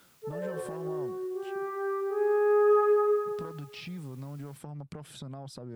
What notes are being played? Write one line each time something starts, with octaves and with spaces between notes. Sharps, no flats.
A4
D5
C5
F#4
G4
G#4